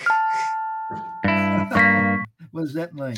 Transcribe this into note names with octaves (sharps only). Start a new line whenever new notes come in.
A5 F6
G2 E4
G2 A#3 C#6 B6